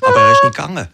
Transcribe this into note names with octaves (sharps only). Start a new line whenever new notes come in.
C5
B4
C#5